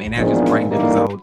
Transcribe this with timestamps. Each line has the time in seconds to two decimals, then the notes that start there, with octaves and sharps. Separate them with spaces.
0.18 E2 A#2 D#3 F3 G#3 D4
0.70 D3 E3 G3 A#3 D#4 E4